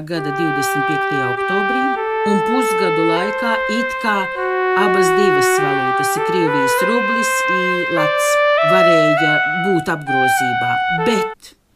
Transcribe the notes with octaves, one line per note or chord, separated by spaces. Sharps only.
G4
G4
A4
C5
F#4
G4
A4
B4
C5
D5
E5
F#5
G5
F#5
A4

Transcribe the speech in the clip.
gada 25. oktobrī, un pusgadu laikā it kā abas divas valūtas, Krievijas rublis un Lats, varēja būt apgrozībā. Bet